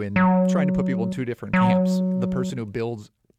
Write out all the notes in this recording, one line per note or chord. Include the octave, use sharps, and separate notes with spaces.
F#3
F#3